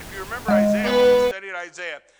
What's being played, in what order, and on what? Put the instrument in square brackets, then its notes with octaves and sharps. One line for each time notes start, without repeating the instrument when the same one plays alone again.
[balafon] G#3 D#5
[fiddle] B3 B4